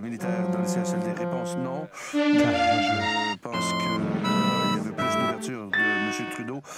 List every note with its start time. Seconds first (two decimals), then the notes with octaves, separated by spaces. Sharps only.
0.19 F3 F#3
1.15 F3
2.12 D4
2.51 F5
2.98 A#5
3.54 F2 A2 C6
3.90 D#3 G3 A3
4.24 B1 B5 E6
4.98 G2 A3 E4 G4 E5
5.73 D#4 F#4 A6